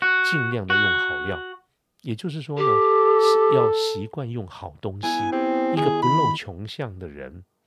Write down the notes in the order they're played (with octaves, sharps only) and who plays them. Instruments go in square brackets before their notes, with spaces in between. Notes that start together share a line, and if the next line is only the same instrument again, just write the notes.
[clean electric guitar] F#4
F#4
[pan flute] G4 [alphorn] A4
[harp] B3 E4 G#4 [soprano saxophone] G#5
[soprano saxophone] C4 [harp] G4 G#4
[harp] D#3 [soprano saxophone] G#4
[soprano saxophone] B5